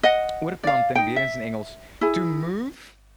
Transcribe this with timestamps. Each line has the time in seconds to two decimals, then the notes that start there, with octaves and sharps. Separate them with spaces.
0.03 D#5 F#5
0.63 D5 F5
0.95 D#4 G5
1.16 E5
2.01 E4 G#4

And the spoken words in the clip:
oorplanting weer eens in Engels to move